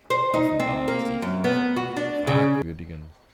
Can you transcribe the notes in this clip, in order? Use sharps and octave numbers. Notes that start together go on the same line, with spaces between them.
C5
D#4
C4
A#3
F#2
B3
F#4
D4
C#3